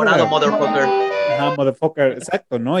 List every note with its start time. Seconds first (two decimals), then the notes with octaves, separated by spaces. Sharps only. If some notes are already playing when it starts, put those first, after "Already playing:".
0.18 C4
0.39 B3 D4
0.60 C4 D#4
0.73 G#4
0.80 G4 B4
1.00 D#5
1.11 B4 D5
1.30 F5
1.41 C5